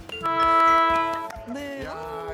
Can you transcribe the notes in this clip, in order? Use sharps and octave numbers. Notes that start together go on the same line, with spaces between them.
E4